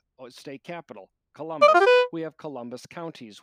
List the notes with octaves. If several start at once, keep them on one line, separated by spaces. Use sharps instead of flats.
D5
D#5
F4
G4
B4